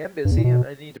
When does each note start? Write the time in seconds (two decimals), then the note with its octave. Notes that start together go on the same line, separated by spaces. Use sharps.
0.25 G2
0.31 E2
0.38 A#2
0.44 B2